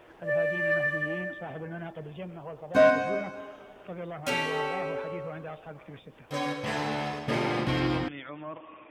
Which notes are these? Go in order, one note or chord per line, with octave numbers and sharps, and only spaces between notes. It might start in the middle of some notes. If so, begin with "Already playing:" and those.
D5
C#4 C5 D#5 F#5
C#4 G4 A4
C#3 B3 C#5
D2 G#3 B3 D4
D2 B2 F3 A#3 C4 G4 A4 D#5
A#1 C3 F3 C4 D#4 F4